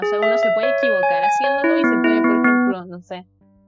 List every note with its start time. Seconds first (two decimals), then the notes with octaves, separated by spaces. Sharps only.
0.02 G#4
0.23 E5
0.43 E5
0.63 C#5
0.83 C#5
1.03 G#5
1.23 G#5
1.44 C#5
1.64 E4
1.84 B3
2.04 E4
2.24 B3
2.45 B3